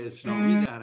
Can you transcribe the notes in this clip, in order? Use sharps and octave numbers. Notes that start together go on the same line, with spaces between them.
G#3